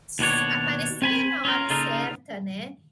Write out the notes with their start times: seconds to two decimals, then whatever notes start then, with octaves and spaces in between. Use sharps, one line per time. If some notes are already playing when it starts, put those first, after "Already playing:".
0.19 D#2 B2 D4 C#5
1.02 C4 G#5 B5
1.45 C#4 F4 A#4
1.70 C#3 A#3 D#4 F4 A4 A#4